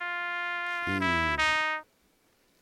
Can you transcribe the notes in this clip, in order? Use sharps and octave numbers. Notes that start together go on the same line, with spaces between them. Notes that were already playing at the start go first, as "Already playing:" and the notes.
Already playing: F4
E4
D#4